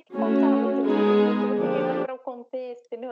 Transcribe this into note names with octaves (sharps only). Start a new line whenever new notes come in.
A3 C#4 F#4
G#3 B3 D#4 G#4
D3 F3 A#3 D4 G4